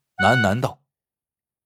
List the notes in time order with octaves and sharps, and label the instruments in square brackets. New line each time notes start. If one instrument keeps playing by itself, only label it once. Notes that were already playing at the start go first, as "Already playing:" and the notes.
[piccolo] F#5